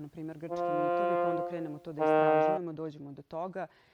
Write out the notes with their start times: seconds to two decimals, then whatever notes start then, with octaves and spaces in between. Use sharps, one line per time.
0.51 F3
2.00 D#3